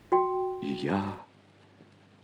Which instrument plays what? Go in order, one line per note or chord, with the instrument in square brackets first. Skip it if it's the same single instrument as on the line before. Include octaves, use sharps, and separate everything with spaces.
[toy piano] F#4 G5